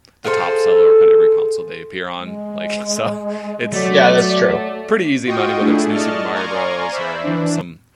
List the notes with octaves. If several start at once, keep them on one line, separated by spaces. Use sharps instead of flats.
F4 G#4 A4 C5
G#3
F#3 A3 D5
F4 F#4 D#5 G5 C#6 D#6
A3 D4 E4 G#4
D5 D#5 A5 C#6 F6
D5 F5 G#5 A#5 C6 C#6
C5 D5 E5 B5
E3 D4